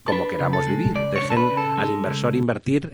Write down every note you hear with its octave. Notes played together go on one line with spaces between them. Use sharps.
A4
D4 B4
C#3
A4
G#3
C#2 D5
C#5
D4
A4
B4
C#3
A4
G#3
C#2